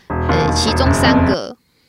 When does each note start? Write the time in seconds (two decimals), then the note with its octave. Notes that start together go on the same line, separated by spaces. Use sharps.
0.10 E1
0.29 D#2
0.48 D#2
0.67 E1
0.86 F#1
1.05 F2